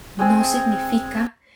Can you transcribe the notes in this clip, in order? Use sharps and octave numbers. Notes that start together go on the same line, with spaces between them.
G#3 C4 G#4